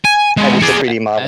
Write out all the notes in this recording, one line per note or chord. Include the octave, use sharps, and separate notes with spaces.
G#5
G#3 B3
G#4 D5